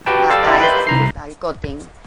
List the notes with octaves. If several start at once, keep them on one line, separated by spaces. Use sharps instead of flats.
F#4 G4 B4 G5 A5
A4 D5 F5 E6 A6
E4 G4 A#4 D5 D#5
B4 B5 C6 G6
C2 A#5 C7